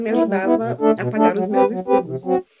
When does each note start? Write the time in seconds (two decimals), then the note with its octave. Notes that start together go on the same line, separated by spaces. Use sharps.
0.09 B3 E4
0.27 G3
0.44 B3 E4
0.62 B2
0.81 A3 D4 A4
0.98 B2
1.16 A3 D4 A4
1.34 F#3
1.52 C4 G4 B4
1.70 F#3
1.88 C4 G4 B4
2.06 C3
2.24 F#3 C4 F#4